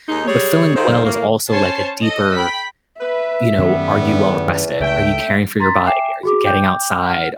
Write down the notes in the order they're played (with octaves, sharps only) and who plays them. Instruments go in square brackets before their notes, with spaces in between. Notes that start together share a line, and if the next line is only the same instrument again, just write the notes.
[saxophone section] D#2 G#3 D#4
G3 G#4 C#5
D#3 G#3 F4 A4 C5
A2 A#3
[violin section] C#4 C5 C#5 A5 C7
A4 D#5
G5 B5 B6
[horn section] B4 [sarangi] E5
[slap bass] F#2 D#3 C#4 [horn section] G3 A3 B3
[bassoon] E2
[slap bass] C#2 C#3 [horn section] A3 G5 [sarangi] E5
[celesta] A#5 C6 A6 B6
E5 G5 G#5 D6 C7 E7
F#4 G#4 D6
G5 D6 G6
F#5 F6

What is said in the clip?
Mm-hmm. But filling the well is also like a deeper you know, are you well rested? Are you caring for your body? Are you getting outside?